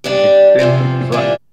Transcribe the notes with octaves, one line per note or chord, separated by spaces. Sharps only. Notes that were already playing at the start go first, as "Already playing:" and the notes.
G3 D4 G4
E2 C3 F3 C4
E3 G3 A#3 D4